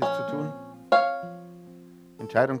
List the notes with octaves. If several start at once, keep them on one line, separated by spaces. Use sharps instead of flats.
C#4
C#5 F5